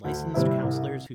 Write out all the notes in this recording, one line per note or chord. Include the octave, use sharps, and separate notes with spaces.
D2
C3 G3 C4 E4
C2